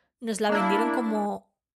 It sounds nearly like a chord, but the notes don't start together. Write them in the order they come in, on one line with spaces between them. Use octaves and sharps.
A#3 D4 E4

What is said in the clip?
nos la vendieron como